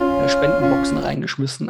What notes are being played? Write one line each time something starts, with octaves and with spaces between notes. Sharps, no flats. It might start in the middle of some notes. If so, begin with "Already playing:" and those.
Already playing: C#4 F4
C#4 F4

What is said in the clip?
äh, Spendenboxen reingeschmissen.